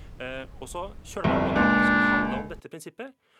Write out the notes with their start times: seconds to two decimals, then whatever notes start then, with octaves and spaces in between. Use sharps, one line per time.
1.24 G1 C2 F2
1.56 C#2 A#2 D4